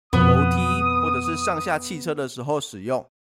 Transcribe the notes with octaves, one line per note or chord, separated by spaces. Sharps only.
F2 B2 F3 B3 D#6